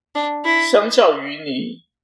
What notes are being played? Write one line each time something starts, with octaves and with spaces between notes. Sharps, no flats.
D4
E4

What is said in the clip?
相较于你